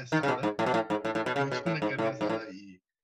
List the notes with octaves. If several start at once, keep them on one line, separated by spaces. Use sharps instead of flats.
D#3
C#3
B2
G#2
A2
B2
A2
G#2
A2
A2
B2
C#3
B2
A2
G#2
A2
G#2
A2